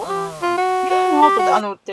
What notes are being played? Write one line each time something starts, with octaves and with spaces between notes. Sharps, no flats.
G4
F4
F#4
F#4
G4
F#4